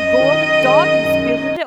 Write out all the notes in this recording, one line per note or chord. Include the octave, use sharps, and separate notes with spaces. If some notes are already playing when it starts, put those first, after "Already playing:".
Already playing: F#2 D#5
D#3
G#3
F#2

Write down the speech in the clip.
båret dagens byrde